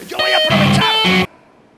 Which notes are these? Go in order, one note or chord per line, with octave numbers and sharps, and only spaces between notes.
D#5
C#2 G2
A4
F2 F#3